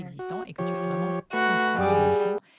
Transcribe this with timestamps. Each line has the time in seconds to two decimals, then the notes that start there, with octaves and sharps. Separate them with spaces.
0.19 F#4
0.58 F3 G4 C#5
1.33 A3 F#4 B4
1.78 F#2 G3 G#4 B4